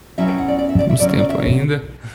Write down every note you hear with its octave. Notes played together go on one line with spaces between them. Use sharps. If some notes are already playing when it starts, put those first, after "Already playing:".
B2 F#3 C#4 E4 E5
G5
F#5
D5
D5
E5
D5
E5
D3 F#3 A#3 C#4 D5
C#5
D5
E5
C#5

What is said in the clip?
Temos tempo ainda.